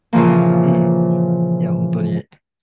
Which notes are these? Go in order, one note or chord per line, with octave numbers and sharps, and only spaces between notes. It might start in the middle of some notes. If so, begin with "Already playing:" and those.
A#2 C#3 E3 F3 A#3